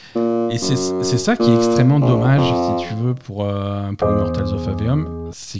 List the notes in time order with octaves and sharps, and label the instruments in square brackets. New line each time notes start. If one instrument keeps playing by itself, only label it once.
[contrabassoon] A#2
F#2
A#2
A#1
F2
[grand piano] E2 G#4 C5 D#5 D6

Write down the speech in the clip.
Et c'est ça qui est extrêmement dommage, si tu veux, pour, euh, pour Immortals of Aveum, c'est